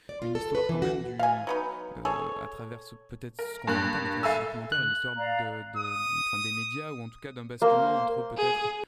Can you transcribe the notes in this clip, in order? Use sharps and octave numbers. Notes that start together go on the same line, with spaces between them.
D5
F4
A4
B4
E3
F#4
F5 G#5
F#3 B3 D#4
G#4 A4 C#5
A#4
G2 A#3 F#6
A4 E5 F5 G#5 E6
F#6
D5 F5 A#5
D#6
A#3 C5
G#4